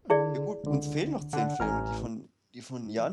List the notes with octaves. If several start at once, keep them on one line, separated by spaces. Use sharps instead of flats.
E4 G#4 D5
C#2 D3
D3 F#5
A1 G#5 A#5 F6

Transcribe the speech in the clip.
Ähm, ja gut, uns fehlen noch zehn Filme, die von, die von Jan.